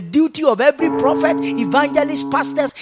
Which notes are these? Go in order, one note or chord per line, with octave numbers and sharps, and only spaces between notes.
C#3 C#4 A4